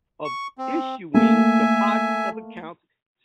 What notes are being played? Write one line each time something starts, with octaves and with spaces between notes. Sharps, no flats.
C#6
C4
A3 A#3 E5 G#5